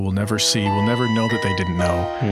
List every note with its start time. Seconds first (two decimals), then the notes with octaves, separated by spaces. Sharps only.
0.20 E3
0.66 A5 B5
1.30 D#3 A#6
1.79 D#4 F4 D#5 G5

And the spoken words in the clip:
will never see, will never know that they didn't know.